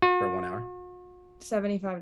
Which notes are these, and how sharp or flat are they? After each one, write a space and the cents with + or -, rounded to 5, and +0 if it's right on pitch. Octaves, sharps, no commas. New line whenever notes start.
F#4 -45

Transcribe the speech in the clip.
for one hour? Seventy-five